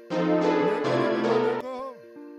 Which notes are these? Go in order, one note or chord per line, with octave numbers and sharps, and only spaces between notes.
F3 C4 D#4 A4
D4 G#4 A4 B4
C3 A3 E4 F4 D5 G#6
B3 A4 A#4